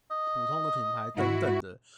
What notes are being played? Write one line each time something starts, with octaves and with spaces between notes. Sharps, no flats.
D#5
G#2 E4 F#4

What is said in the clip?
普通的品牌等等的，